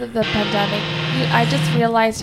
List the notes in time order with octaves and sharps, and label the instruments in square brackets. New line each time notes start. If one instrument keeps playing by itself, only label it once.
[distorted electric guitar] D#3 F3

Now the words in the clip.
of the pandemic, you, I just realized